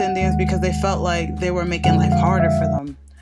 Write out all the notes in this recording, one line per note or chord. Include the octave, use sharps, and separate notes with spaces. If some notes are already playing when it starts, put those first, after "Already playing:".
Already playing: F#5
D#2 D#3 G#3
F2 D3 F3 G#3 F#5
F5
E5